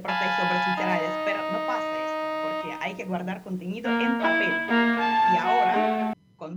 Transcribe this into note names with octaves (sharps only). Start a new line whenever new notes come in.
F5 G#5 A5 B5
D#4
A#3
E4
A#3
A5
F#4
A3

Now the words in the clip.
protege obras literarias, pero no pasa esto, porque hay que guardar contenido en papel. Y ahora, con